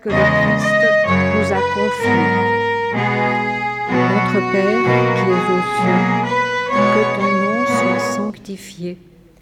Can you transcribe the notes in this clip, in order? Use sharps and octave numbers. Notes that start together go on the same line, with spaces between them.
E2 C#3 G#3 D#5
D#5
F#2 C#3 F#3 C#5
B4
G#2 F#3 B3 A#4
B2 G#3 B3 G#4
B2 F#3 B3 F#4
B2 F#3 A#3
G#4
B2 F#3 A#3
B4
B2 G#3 B3 C#5
C#5
A#2 G#3 B3